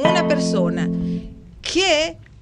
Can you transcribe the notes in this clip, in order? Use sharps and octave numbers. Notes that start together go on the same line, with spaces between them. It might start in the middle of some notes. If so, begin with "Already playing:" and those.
F2 A3 D#5 B5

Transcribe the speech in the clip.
una persona que